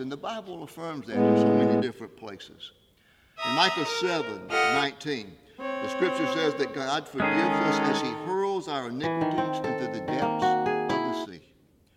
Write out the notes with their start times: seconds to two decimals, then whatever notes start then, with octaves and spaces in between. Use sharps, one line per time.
1.13 A2 G#3 B3
3.39 E5 A#5 D#6
3.87 A#4
4.50 F4 G4 A4 D#5 F#5 F6
5.60 C4 C#5
7.20 D#3 G#3 C#4 G#4 A4
9.03 E3
9.21 D#3
9.38 C4
9.64 A4
10.08 D#3
10.22 A#3
10.42 F#4
10.66 G#4
10.90 E4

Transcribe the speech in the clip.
And the Bible affirms that in so many different places. In Micah 7 19, the scripture says that God forgives us as he hurls our iniquities into the depths of the sea.